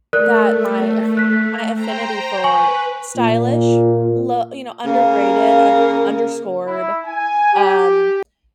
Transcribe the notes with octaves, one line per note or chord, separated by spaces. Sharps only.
A3 A#4 D5 F#6
F#6 B6
C5 G5 A#5
B4 G#5 C#6 F#7
A#2
C#3 A#3
E4
G#5
G4